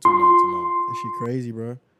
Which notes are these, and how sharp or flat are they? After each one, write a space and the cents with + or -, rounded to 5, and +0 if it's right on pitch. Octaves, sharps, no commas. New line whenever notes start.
F4 +5 C6 +0